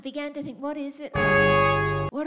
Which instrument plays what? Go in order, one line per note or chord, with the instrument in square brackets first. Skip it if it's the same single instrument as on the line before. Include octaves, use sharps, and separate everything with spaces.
[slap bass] G1 G2 [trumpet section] G#4 C#5